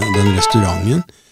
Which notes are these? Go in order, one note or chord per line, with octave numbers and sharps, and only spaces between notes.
B5
G#4
A#4
A4
E5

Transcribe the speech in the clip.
den restauranten.